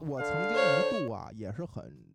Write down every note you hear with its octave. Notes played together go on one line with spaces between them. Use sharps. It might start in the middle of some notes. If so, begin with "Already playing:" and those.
D3 F5
C5 C#5